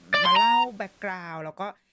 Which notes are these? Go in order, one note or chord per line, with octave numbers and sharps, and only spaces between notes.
D5
C6
A#5